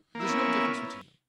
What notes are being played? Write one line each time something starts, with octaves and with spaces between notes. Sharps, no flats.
A#3 B3 C#4 E4